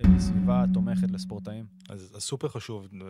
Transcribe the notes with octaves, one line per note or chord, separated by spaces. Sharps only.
F#3